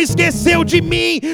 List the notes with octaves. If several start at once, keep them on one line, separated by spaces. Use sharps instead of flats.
A2 D#3 F3
D#1 D2 G#3
F2 D3 G#3
G2 A#2 D#3 F#3
D#1 G#1 C3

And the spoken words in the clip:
esqueceu de mim,